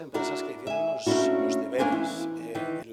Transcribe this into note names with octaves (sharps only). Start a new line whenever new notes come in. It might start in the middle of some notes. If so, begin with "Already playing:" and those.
D4 E4 F#4 A#4
E5 G#5
A3 A#3 C#4 D4 E4 F#4
A#3 C#4 D4 C5 G#5
E3
D#3 E3